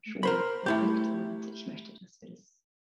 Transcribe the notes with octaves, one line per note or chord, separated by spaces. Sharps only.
A#4 C5 B5
A3 E4 G4